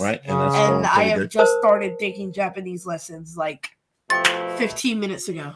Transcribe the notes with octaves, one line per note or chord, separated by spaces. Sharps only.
C#3
A#4 C5 A5 D#6
B2 F3 A3 E4 G4 G5 D6 A6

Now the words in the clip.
Right. And that's And I have good. just started taking Japanese lessons like 15 minutes ago.